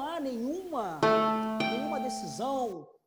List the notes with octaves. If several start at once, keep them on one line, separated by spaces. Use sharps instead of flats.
A3
G5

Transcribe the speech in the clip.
há nenhuma, nenhuma decisão,